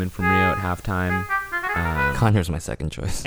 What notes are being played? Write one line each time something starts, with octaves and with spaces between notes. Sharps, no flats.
G#4
G#4
G4
F4
F#4
G#4
A4
A#4
B4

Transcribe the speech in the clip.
in from Rio at halftime. Um, Connor's my second choice.